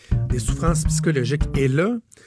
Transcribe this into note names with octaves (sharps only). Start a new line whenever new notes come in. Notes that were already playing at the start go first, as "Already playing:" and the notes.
A#2
A2
C#3
D#3
D#3
D3
C#3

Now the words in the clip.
des souffrances psychologiques. Et là,